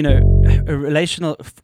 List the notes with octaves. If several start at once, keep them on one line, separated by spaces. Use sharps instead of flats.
F#1